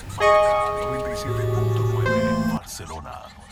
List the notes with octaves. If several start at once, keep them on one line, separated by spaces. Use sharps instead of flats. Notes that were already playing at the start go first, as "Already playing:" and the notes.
G#4 D#5 C#6
A2 F#4 G4
E3 A3 A#3 C5